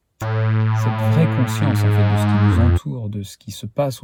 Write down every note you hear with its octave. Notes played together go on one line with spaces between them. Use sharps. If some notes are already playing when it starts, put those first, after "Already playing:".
A2
G#2
F2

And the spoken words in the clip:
cette vraie conscience en fait de ce qui nous entoure, de ce qui se passe